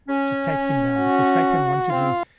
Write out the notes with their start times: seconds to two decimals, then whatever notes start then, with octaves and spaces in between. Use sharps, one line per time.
0.08 C#4
0.99 F#4
1.90 C4 F4